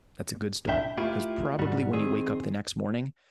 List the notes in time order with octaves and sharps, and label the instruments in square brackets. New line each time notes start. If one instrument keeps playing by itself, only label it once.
[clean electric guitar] C2 A#2 D4 E4 E5 G5
A3 A#3 E4 F4 G4
G#2 G3 F#4
D#3 C4 G#4